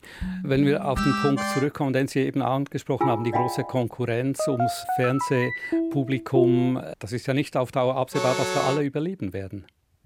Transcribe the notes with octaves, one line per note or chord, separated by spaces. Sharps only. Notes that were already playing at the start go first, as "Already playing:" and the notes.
F#3
G3
G#3 G4 D6 E6
D5 G5 C6
E4 F4 G#4 G#5 B5 E6
D5 D#5 F5 G5 G#5 B5
D#5
F5
F#5
E6
B5
B6
E4
F4
F#3 A4 C#5